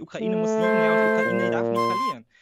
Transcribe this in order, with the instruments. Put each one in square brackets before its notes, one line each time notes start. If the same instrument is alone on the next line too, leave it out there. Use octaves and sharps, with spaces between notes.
[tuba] A3
[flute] C5
[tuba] A#2
[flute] C6